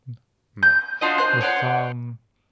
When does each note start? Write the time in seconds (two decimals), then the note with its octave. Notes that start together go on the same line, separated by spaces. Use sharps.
0.63 G6
1.01 D4 F4 F#4 D#5
1.18 C5 F#6
1.41 C#5 D5 F#5 C6